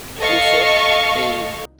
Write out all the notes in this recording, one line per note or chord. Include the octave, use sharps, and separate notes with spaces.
A4 D#5 F5 C#6